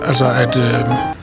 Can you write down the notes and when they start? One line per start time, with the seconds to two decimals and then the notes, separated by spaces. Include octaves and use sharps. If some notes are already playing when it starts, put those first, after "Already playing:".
Already playing: D3
0.09 G#3
0.14 G5
0.24 G2 F5
0.37 C4 D5
0.49 D#5
0.58 D3
0.73 C4 F5
0.89 D#3 G#5
0.98 G5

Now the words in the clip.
Altså at øh,